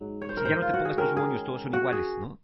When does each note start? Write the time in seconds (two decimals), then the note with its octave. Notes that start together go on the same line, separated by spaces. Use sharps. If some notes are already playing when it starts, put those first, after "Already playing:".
Already playing: G#2 F#3
0.22 C#5
0.29 C5
0.37 A#4
0.45 C5
0.62 F4
0.74 F#4
0.85 G#4
0.97 D#3 G#3 C#4 A#4
1.17 G#4
1.73 F#4
1.92 G#4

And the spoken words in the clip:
Sí. Ya no te pongas tus moños, todos son iguales, ¿no?